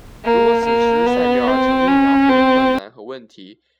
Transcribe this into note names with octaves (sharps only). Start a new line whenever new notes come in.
A#3
A#3
B3
C4
C#4
C4